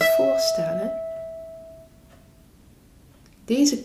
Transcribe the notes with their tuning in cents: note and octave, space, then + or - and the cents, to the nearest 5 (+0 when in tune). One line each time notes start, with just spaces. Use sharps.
E5 -15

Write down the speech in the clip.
voorstellen? Deze